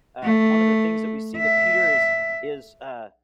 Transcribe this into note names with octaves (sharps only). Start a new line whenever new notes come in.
A3
E5